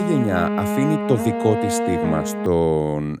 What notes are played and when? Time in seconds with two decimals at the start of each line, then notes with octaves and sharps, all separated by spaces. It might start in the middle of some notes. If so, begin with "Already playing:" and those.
Already playing: G#3
0.32 G#3
1.19 A#3
2.05 G#3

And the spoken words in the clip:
γενιά αφήνει το δικό της στίγμα στον